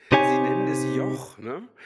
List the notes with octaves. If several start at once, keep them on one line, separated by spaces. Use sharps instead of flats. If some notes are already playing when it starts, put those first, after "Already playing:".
C3 D#4 G4 C#5 G#5